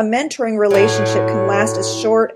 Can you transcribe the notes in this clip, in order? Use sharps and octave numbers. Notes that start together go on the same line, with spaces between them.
A2 F#3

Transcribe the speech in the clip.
mentoring relationship can last as short